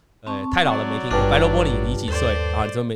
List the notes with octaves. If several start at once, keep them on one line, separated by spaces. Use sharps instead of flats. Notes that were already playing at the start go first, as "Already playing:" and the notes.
C4 A5 C#6
F#3 D5
G#1 G2 D4 F4 G4
D#2 A4 C5 D5 C6